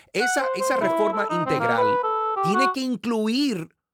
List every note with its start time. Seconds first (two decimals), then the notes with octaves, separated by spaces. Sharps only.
0.20 F#5
0.40 C5
0.60 C5
0.81 E4
1.13 A4
1.29 D#4
1.46 C4
1.60 A#3
1.78 B4
2.03 A4
2.37 G4
2.54 F#4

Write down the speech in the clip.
Esa, esa reforma integral tiene que incluir